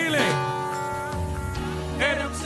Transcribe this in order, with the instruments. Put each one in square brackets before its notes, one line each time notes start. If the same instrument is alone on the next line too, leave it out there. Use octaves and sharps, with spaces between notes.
[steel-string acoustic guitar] F#2 D4 G5 G#5